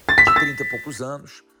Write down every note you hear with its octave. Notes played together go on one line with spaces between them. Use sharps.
A6
B6
E6
A6